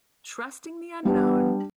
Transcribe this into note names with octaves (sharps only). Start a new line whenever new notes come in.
G3 B3 D4